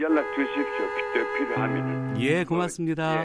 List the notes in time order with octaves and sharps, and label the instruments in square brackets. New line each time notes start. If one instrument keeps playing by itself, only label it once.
[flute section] G#4 B4 A5
[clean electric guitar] C3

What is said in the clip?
연락 주십시오. 또 필요하면은. 예, 고맙습니다.